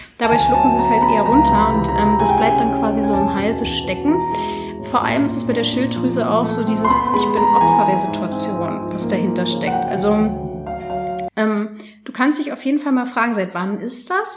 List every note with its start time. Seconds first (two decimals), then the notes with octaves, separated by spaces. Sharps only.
0.24 A5
0.31 D2 G#5
0.54 F#3 A5
0.79 B3 A#5
1.02 B3 B5
1.25 C#2 A#5
1.49 C3
1.57 B5
1.73 E3
1.88 A#5
1.97 C3
2.19 G#3 G#5
2.29 G5
2.38 G#5
2.43 C#4
2.67 C#4
2.90 C#4
3.04 G#5
3.13 E2 A5
3.37 B2
3.61 E2
3.84 B2
4.07 E3 A#5
4.31 G#3
4.55 G#3
4.79 A2
5.02 A#2
5.26 A#2
5.49 D4
5.72 A#2
5.96 F3
6.20 F3
6.43 A3
6.67 C4
6.85 C6
6.90 B3 B5
7.14 G#3 B5
7.37 G#3 A#5
7.61 E3 G#5
7.85 E3
8.08 G#2
8.31 C4
8.55 G#2
8.79 F3
9.02 A#3
9.25 F3
9.49 C#3
9.67 F#5
9.72 F#3 G5
9.96 D2
10.19 D2
10.43 D2
10.67 F#3 F5
10.90 F#3 F5